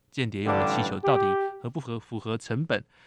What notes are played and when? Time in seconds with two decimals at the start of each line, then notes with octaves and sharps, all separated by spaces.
0.45 A1 G2 D3 G3 D4
1.04 G4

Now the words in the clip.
间谍用的气球到底合不合符合成本？